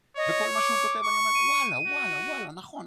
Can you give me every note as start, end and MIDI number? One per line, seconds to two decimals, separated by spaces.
0.17 0.99 73
0.17 0.45 75
0.55 1.15 86
1.05 1.69 85
1.35 2.45 99
1.87 2.45 66